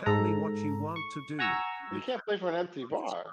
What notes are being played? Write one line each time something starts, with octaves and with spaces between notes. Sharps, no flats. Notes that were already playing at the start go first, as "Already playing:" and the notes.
G#2 A4 A#5
C#6
F#5 G#5 A#5 C#6 E6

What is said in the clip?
Tell me what you want to do. You can't play for an empty bar.